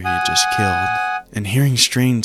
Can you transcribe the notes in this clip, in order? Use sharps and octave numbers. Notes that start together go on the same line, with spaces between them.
F#5 G#5 D#6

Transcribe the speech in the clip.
he had just killed, and hearing strange